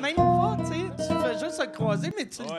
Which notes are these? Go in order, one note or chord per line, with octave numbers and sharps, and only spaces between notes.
E2 B2 F#3 B3 F4
E4
D#4
E4
D#4
C#3 E3 G#3 C#4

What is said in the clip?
même pas, tu sais, tu fais juste se croiser, mais tu Ouais.